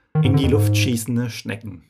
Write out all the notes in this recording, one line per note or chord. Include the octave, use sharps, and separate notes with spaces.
D#3
G#2
D3
F2
G#2